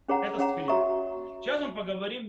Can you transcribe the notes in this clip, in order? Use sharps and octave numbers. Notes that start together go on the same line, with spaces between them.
C#4 G#4 C#5 F#5 A#5
C#4 G#4 C#5 F#5 A#5
F#4 C#5 E5 A#5 C#6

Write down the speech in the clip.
это с тфилином. Сейчас мы поговорим